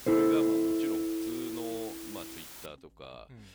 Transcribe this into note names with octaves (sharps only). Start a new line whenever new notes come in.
E4 A4 C5